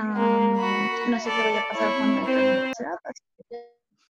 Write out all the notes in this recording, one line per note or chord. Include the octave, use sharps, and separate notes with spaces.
A#3
F#4 B5
A4 D5
E4 C#5
C4 C5